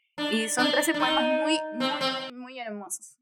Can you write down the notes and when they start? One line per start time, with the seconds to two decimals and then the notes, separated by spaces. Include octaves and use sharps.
0.18 D4
0.58 D4
0.94 D4
1.00 D#4
1.80 C4
2.01 C4